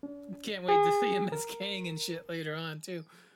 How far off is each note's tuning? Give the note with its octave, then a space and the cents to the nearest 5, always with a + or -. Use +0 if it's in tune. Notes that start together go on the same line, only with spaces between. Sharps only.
D4 -45
G#4 -30
A#4 -5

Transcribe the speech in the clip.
can't wait to see him as Kang and shit later on too.